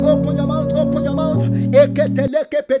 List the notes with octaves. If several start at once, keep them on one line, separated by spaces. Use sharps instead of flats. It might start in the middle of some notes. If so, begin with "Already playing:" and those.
Already playing: E2 C#3 F3 A#3 C#4 C#5
A#2 G3 C#4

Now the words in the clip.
open your mouth, open your mouth.